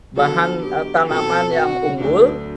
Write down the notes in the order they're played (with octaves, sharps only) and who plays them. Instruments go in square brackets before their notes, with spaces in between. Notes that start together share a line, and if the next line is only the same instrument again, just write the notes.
[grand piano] D3 F#3 B3 F#4 [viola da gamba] A4
[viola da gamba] G4
[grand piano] B2 F#3 C4 F#4 [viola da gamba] A4
[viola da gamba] F#4
[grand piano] D2 D3 F#3 A3 [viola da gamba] D4